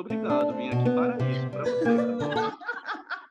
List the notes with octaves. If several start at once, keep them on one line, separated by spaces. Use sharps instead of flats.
A3
D4
C4
B2
B3
C3
G3
B4
A#3
B4
D3
A4